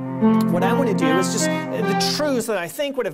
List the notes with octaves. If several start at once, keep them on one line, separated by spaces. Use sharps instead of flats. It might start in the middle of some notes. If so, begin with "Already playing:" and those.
Already playing: C3 F3
A3
A#3
C4
D#4
G4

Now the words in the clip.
what I want to do is just uh, the truth that I think would have